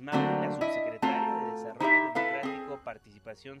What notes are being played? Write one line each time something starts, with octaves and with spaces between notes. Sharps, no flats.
D3 F#3 A3 A#3 C4 F#4
E4 D#5
A3 C4 F4 F#4 A4 A#5
D#4 E4 G4 E5
E4 A4 B4 F5
C4 G#4